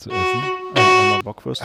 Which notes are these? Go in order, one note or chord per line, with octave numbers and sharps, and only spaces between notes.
F#4
F#4